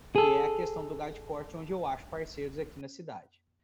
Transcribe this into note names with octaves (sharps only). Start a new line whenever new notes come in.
G#4 A4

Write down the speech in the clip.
que é a questão do gado de corte, onde eu acho parceiros aqui na cidade.